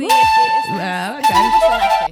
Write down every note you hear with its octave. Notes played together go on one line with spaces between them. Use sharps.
A5
A5
B5
A5
A5
E5
F5
G5
A5